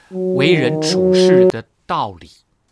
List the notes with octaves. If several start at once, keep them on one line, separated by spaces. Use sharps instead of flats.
F#3
D#3
F#3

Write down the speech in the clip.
为人处事的道理